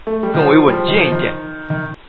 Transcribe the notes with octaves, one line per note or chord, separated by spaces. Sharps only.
A3
G3
D#3
F3
G3
F3
D#3
F3
D#3
D#3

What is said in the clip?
更为稳健一点。